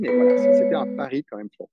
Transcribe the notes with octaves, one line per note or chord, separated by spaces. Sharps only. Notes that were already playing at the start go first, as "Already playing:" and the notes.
B3 B4
C#5
G#3